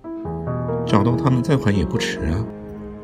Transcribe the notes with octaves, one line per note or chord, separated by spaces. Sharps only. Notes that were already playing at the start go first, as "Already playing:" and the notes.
E4
E2
B2
A#3
E4
E2
E4
C#3
F#3
A#3
E4